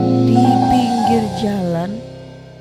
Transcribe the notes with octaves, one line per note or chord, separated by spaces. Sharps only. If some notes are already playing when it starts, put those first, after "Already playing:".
Already playing: A#2 F3 G#3 C4 F#5
F#5
G5
F#5
G5
F#5
G5
F#5
G#5
G5